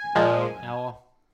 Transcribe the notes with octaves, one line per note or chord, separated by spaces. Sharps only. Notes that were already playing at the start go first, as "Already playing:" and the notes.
Already playing: G#5
A#2 F3 G#3